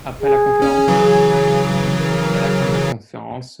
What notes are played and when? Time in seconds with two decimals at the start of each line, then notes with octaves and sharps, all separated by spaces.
0.20 G#4
0.62 C#4
0.88 C#3 E3 F#3
1.98 A#4